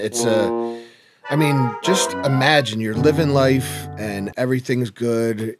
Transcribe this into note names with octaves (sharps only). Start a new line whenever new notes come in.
A#2
B4 D5 A5 B5
G#4 A#4
G3 B3 E4 A#4 C5
F#2 B4 B5
G#3 F5 F#5
C#5 G6
F#2 B2 D3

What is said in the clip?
It's a. I mean, just imagine you're living life and everything's good.